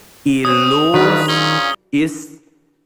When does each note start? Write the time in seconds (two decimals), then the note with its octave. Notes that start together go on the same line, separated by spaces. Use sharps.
0.45 C4 C#4 D#6
0.94 E2 G#2 D#3 D4 B4
1.28 A#2 C#4 G7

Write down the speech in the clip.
Ihr Los ist